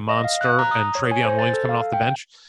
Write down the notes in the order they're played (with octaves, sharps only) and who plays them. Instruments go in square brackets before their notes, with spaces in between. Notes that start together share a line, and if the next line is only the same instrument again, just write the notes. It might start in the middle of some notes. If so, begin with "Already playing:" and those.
[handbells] D#5
F5
F#6
A#5
D#6
C#5
G#5
C5
A6
A4
F5
G5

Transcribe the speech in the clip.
monster, and Trevion Williams coming off the bench,